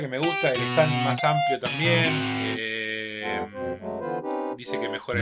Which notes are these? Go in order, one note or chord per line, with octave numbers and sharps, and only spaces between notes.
G4
B2 F#4
F5
C#3 G#5
B1
C4 F#4
F2 G3 B3 F4 A4 F#5
F2 B2 C4 C5
F#2 F#3 G#3 A3
D3 E3 B3 F4 B4 C5
C4 C#4 D#4 G4 B4
A3 D4 G4 B4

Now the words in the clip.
que me gusta. El stand más amplio también. eh, dice que mejora